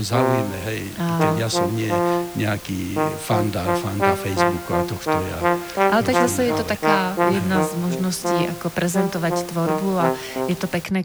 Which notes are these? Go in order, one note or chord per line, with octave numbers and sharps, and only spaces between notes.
C3
D#3
F3
F3
D#3
F3
F3
G3
F3
F3
D#3
F3
G3
F3
D#3
D#3
F3
D#3
C3
F3
G3
F3
D#3
C3
C3